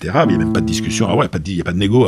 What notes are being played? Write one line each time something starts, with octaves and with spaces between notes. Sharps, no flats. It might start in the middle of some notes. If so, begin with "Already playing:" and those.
A2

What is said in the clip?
Il n'y a même pas de discussion à avoir, il n'y a pas de négo